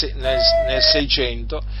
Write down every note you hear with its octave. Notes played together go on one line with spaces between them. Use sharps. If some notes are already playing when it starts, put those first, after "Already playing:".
E5
E5
D#5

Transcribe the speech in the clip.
nel, nel 600,